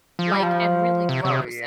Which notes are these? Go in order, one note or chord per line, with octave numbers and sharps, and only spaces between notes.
F3
G3
F3
C3
C3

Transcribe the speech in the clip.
like and really oh, gross Oh, yeah.